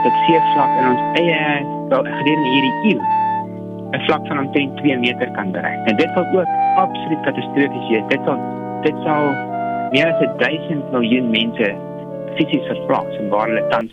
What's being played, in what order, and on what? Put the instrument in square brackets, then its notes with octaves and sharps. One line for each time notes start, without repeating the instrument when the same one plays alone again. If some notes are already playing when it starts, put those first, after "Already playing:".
Already playing: [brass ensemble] E3 A3 D4 A5
A#5
A2 F#3 A3 D4 A5
G5
F#5
F#5
B2 G3 B3 D#4 G5
G#5
G5
F#5
F#5
F5
C#3 F3 A3 D4 E5
D5
D#5
D5
C#5
C5
C#5
D3 F3 A3 D5